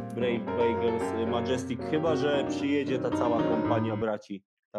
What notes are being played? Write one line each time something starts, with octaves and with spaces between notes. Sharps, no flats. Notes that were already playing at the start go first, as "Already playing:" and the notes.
Already playing: A#2 G3 C4
G3 C4
F#2 A#4
A#4
F#3 A#3
A4
F#2 G4
F#3 A#3
C3
F#3 A#3
G4
C3 F#4
G4
F#3 A#3 D#4
D4
G2
D#3 F#3 C4
G2 D#4
D4
D#3 F#3 C4 D#4
D#4
A2